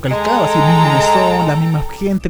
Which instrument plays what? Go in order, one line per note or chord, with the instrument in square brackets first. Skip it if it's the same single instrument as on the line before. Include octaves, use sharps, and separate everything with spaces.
[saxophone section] G#3 [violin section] A4 G5 A#5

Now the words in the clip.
calcado, así el mismo mesón, la misma gente,